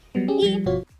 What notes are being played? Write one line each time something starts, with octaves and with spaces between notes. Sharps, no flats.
F#3 G3 B3
C#4 G4 G#4
F3 G3
G1 B2 F3 F4 F#4 C#5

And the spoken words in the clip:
y